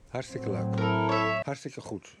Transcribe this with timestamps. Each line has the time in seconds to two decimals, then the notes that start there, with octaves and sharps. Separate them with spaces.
0.25 A2 F#3 C4
0.78 E4 A4 A#4
1.09 C#5 E5